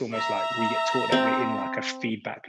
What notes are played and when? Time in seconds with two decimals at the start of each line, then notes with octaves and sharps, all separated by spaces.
0.12 E5 A#5
1.12 C4